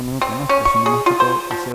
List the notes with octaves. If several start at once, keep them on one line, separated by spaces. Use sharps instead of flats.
C4
C#4
C#6
G#4
F4
C5
F3